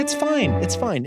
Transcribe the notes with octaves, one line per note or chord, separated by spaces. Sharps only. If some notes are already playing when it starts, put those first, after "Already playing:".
Already playing: D4
F#2 E3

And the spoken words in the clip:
It's fine. It's fine.